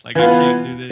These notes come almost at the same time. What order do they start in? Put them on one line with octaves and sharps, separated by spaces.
E3 F4 B3